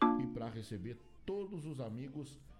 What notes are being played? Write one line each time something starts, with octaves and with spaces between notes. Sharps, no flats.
A#3 D4 F4 D6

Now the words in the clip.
e para receber todos os amigos